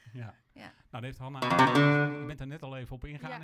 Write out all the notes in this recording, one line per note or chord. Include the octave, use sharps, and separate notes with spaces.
B2
F2
C3
B2
D3